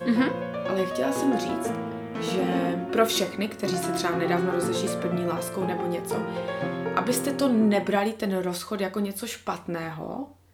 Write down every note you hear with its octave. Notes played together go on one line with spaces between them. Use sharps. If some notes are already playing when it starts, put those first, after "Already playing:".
Already playing: A#2 F3 C5 C#5
A#2 F3 B4
C5
C#5
D5
B2 F#3 C#5
C#5
D#5
B4
B2 F#3 G#4
F4
E4
A2 E3 A#3
A2 E3 A3
A#3
C4
C#4
A2 F#3 F4
F#4
A2 F#3 F#4
C#3 F3 F#4
F4
E4
F4
C#3 F3 F#4
G4
F#4
G4
A#2 F3 A4
C5
D5
D5
A#2 F3 E5
C5
A2 F3 G#4
G4
A2 F3 A#4
C5
C#5
C3 F3 C#5
A#4
C3 F3
B2 F#3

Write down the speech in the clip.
Mm-hmm. Ale chtěla jsem říct, že pro všechny, kteří se třeba nedávno rozeší s první láskou nebo něco, abyste to nebrali ten rozchod jako něco špatného,